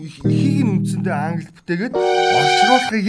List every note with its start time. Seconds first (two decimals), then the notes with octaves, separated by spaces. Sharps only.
0.24 A#2 D#3 G3
1.94 F#4 A#4 D5 F#5 G5